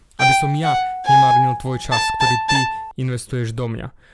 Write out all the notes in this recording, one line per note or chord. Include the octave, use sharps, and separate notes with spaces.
G5
F#5
G#5
A5
A5
A5